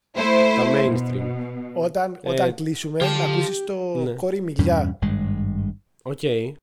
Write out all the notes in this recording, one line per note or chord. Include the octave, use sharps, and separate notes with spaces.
A3 E4 C5
B2
D3 F4 G4 A5
E2 G2 B2 C#4
G#1 G2 G#3